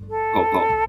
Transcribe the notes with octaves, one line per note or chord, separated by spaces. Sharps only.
A4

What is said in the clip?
泡泡，